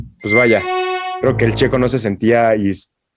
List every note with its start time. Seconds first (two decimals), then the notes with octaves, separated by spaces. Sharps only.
0.25 C7
0.62 F#4
1.25 A1